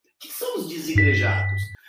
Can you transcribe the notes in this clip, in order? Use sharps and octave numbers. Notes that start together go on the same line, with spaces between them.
G2 B6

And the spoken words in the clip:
O que são os desigrejados?